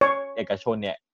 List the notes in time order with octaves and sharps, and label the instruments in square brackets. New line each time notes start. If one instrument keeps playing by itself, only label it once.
[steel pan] C#5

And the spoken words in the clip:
เอกชนเนี่ย